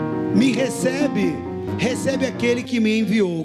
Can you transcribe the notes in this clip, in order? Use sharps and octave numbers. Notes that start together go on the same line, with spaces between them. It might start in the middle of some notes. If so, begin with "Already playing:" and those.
Already playing: D#3
F#3
C#3
A#3
F3
C4
C4
F#3
G#2
F#2
F#2
A#2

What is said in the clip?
me recebe, recebe aquele que me enviou.